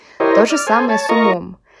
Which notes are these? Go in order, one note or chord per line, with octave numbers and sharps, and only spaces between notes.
E4 G4 A#4 C5 C#5 D#5
D5 F6
A4 C5 G#5
C#5 A5
F4 A#4 D#5 A#5 C#6